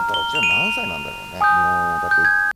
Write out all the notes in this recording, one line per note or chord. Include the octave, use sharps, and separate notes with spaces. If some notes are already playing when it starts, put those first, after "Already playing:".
Already playing: A#5 F6
G7
F7
D#7
F7
G#5 D#6 G6
G6
G#6